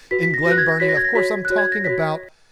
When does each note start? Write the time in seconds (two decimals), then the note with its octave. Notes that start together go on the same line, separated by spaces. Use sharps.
0.11 F#4 B4 B6
0.23 B6
0.34 A#6
0.46 F#4 A#6
0.50 B4 F#6
0.58 G#6
0.68 A#6
0.80 F#4 C#5 B6
0.89 A#6
0.97 G#6
1.04 A#6
1.15 F#4 C#5 B6
1.45 F#6
1.50 F#4 C#5
1.58 G#6
1.72 A#6
1.84 F#4 C#5 B6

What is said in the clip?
In Glen Burnie, of course, I'm talking about